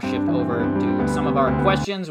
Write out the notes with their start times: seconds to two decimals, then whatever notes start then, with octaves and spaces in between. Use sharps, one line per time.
0.03 G2 C4
0.16 D4
0.28 E3
0.39 C4
0.51 G2 D4
0.59 B3
0.64 C4
0.75 G3 D4
0.87 C4
0.99 D2 B3
1.23 C3
1.37 B3
1.47 D2 C4
1.59 B3